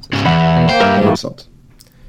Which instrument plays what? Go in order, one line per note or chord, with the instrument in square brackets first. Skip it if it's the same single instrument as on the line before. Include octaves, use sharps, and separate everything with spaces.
[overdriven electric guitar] G#2 C#3
[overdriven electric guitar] E2 [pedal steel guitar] E5 F#5 B5
[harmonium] A#3 G5 [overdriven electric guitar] C5
[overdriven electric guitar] G2 [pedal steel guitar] A#4 B4 E5
[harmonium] D#3 A3 A#3 [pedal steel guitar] E3 G3